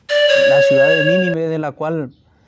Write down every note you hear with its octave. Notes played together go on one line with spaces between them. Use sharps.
D5
C#5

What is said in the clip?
la ciudad de Nínive, de la cual